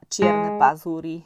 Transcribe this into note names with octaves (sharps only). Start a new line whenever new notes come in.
G#3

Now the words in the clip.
čierne pazúry